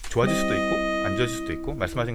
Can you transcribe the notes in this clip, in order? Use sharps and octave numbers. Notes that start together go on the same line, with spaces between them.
G3 C4 E4 D#5